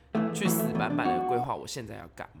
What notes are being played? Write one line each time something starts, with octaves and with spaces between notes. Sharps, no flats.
B1 A2 E3 A3
B1 A2 E3 F#3
A3
E2 B2
D4
B1 B2 F#4